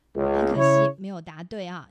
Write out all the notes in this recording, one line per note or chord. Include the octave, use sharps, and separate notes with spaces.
C#2
C#3 E4 C#5